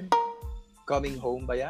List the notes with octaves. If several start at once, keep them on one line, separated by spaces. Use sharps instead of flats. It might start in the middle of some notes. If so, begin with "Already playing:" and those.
A#4